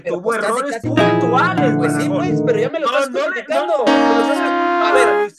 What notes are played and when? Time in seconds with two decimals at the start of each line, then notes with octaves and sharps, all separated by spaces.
0.84 A#2 D#4
0.97 E3 F3 D#4 E4 G#4
1.57 D3 A3 F#5
2.26 D#3 A3 D#4
3.52 G#5
3.87 A#3 C#4 D#4
4.37 F4
4.92 G#4